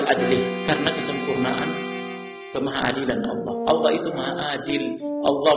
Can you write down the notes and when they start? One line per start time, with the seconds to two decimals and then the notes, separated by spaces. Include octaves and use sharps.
0.17 F#3 B3 F4 G4 B4
3.07 A#3
3.47 A#3
4.01 F3
4.64 E4
5.01 D4